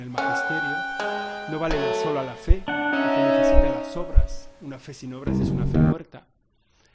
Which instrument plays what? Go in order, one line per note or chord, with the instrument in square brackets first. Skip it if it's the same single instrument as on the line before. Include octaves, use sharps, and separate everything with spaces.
[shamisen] C#4 [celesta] F#5 F#6 [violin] G5
[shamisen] G#3
[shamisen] F#3 [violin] A3
[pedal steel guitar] D4 F#5
[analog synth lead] C#4 [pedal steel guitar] D#4 E5
[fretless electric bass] C2
F#1
D#2